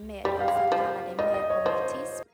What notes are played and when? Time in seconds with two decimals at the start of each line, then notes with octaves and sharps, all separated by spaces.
0.25 G3 G4
0.40 F5
0.48 G#3
0.56 F5
0.72 F3
1.19 G3 D#5
1.34 D#5
1.50 C#5
1.65 F3 C5